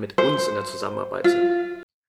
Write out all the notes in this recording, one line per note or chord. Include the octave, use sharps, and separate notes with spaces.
C5
F4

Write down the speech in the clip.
mit uns in der Zusammenarbeit sind.